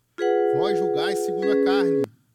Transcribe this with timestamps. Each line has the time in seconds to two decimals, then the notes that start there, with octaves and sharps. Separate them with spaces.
0.18 F4 G#4 B4 F#5
1.42 C#4 G#4 B4